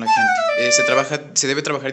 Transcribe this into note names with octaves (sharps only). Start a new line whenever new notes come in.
A5
G5
F#5
E5
D5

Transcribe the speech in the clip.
la gente? ¿se, trabaja, ¿Se debe trabajar